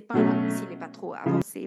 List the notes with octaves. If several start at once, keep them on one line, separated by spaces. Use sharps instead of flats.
B2 F#3 A3 C#4
C#3 F3